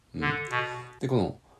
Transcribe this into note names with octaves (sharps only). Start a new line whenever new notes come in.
D3
B2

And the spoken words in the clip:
うん、でこの